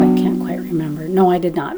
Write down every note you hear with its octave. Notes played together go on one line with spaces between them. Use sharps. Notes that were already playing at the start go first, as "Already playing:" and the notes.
Already playing: F#3 B3 D4 F#4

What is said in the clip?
I can't quite remember. No, I did not.